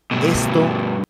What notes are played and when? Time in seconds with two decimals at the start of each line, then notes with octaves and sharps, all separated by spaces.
0.11 G2 B2